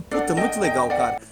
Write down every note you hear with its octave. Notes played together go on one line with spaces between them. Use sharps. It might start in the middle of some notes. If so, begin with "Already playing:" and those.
D4 A4 D5 F#5
D#5 G5
D#5 G5
D5 F#5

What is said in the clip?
Puta, é muito legal, cara.